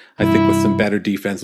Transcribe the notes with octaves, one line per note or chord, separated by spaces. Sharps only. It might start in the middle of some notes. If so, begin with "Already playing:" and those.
G2 C3 E3 E4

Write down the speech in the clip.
I think with some better defense.